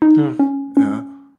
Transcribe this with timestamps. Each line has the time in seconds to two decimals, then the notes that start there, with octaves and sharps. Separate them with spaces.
0.02 D#4
0.39 C#4
0.77 C#4